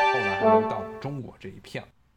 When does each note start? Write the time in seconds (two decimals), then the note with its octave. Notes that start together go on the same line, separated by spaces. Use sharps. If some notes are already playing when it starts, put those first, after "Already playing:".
Already playing: G4 D5 A5
0.42 A3